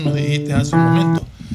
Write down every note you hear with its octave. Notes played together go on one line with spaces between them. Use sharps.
D3
E3